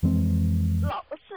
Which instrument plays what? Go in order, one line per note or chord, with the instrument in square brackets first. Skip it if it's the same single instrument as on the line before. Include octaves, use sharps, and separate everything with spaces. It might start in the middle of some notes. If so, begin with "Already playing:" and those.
[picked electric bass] F2 E3 G#3 C4